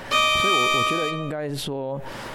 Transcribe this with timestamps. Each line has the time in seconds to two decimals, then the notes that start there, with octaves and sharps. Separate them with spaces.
0.11 D#5 D6